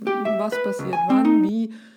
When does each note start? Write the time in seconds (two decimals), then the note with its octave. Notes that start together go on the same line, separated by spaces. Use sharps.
0.07 G4
0.25 E5
0.52 B4
0.79 C#2
0.93 G#5
1.10 C4
1.25 D#4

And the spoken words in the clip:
was passiert wann, wie